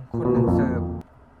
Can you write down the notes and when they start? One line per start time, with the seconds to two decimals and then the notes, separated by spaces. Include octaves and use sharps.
0.14 A#2
0.25 B2
0.36 A#2
0.48 F2